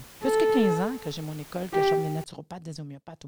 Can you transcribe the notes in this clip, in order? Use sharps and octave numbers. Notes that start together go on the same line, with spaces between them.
A4
G4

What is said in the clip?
plus que 15 ans que j'ai mon école, que je suis des naturopathes, des homéopathes.